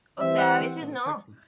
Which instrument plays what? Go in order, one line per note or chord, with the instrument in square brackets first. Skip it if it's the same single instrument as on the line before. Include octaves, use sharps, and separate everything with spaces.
[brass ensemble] E3 G3 C4 [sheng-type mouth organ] E5
[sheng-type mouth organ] F#5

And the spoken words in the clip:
O sea, a veces no,